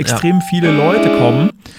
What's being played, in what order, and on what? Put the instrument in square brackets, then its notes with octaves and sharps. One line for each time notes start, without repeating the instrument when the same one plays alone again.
[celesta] G5
[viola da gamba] G#3 C#4 D4 [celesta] G6 C#7
[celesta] E4 G#4 E5